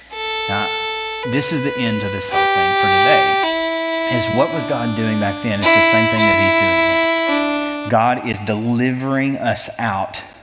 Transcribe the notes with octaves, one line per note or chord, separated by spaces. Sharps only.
A4
B4
G4
E4
D4
E4
E4
D4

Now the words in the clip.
Now, this is the end to this whole thing for today. Is what was God doing back then? It's the same thing that he's doing now. God is delivering us out